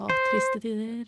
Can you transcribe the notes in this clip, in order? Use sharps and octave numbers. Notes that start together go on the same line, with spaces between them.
C5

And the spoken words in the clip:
Å, triste tider.